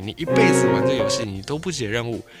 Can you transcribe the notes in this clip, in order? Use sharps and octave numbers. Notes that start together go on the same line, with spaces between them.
C3 F#3 C#4 G#4 C5
A#4
A#4
A#4
C5
C#5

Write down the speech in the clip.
你一辈子玩这游戏，你都不解任务，